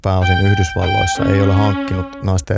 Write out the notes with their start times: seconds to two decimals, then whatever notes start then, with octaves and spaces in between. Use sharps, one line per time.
0.22 G5
0.81 G5
1.20 C#4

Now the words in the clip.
pääosin Yhdysvalloissa, ei ole hankkinut naisten